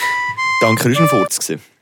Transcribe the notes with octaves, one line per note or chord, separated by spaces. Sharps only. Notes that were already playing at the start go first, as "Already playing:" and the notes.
B5
C6
D5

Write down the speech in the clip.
Danke, das war ein Furz.